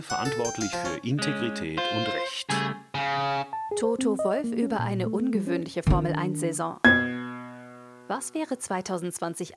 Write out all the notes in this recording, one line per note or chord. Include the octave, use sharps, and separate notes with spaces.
F#5
A4
G5
F5
F3
C#4
G#3 C#4
F4 C5
C#3 G3 A3 G#4
C#3
A5
G#4
C5
C4
D#5
A#3
C#4
A#2
A3
G3
C#4
D#3 D4
B2 G#6